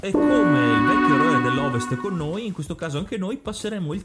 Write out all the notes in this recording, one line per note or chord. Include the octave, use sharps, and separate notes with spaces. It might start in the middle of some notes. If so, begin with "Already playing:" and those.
B3 D4 F#4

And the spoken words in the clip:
E come il vecchio eroe dell'Ovest con noi, in questo caso anche noi passeremo il